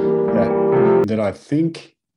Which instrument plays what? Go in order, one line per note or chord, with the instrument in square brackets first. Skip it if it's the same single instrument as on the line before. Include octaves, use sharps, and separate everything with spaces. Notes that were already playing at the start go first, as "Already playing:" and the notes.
Already playing: [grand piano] E3 G3 A#3 [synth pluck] G4 A#4
[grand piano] E3 G3 A#3
[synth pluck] G4
[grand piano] C3 F3 A3 [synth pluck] G4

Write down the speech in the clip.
that that I think,